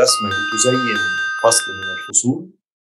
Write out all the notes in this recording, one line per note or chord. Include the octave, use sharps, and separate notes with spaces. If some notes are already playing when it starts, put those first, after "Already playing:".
D#6
G6
D#6
D#6
G6
G6
D#6
G6
G6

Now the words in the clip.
رسمة بتزين فصل من الفصول